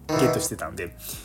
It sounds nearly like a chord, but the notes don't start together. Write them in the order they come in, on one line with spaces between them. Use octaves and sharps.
D#3 E3 B2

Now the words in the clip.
ゲットしてたんで